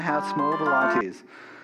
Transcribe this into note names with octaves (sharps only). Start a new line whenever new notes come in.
G3
C6
D5
F4
A3